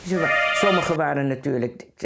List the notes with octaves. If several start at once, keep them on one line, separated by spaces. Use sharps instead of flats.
D5 D#5 F5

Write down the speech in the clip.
Ze wa- Sommigen waren natuurlijk...